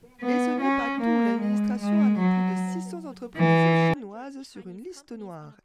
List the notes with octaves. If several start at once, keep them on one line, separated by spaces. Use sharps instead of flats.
B3
C#4
A#3
G#3
G#3
F#3
E3